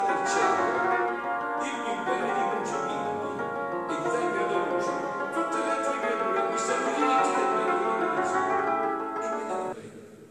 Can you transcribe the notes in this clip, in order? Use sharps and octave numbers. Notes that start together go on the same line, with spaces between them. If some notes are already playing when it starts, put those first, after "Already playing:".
Already playing: G3
C#4 B4
A#3 A#4
G4
E4 F#4
C#4 F4
A#3 F4
F#4
A#3 F4
A#3
C#4
D4
D4
A#3
A#3
F4 F#4
A#3 G#4
G4
F4
A#3 G#4
C#4 A4
G#3
G#3
C#4
C#4 A#4
C#4
F3
E4
F4 A#4
F4
G#3
F3
F3
C#4
C#4
C#4
E4
A3
E4
C#4
A3 G#4
A3
A3 G4
E4
A3 G4
A3 G#4
C4 A4
F#3 A#4
C4 B4
A3
A3 F4
A3
E4 F4
C#4 F#4
C#4 F#4
A3 G4
G#4
E4 G4
E4 G#4
A3
E4 G#4
D4 G#4
F#3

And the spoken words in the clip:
del cielo ebbe il bene di concepirmi e di darmi alla acquistano i diritti del bene della redenzione. Immediatamente,